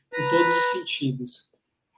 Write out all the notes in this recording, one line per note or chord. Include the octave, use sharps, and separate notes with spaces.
B4 A#5